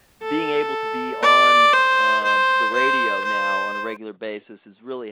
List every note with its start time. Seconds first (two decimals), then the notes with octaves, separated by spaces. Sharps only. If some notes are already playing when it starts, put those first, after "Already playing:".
0.22 A4
1.22 D5
1.73 C5
2.23 C5
2.74 C5
3.24 C5